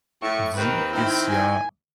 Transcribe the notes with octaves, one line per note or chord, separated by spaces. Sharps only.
A2 C#6
D#2 D#3 C4 A#4 B4
D#3 C4 E4
G#5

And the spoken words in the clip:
sie ist ja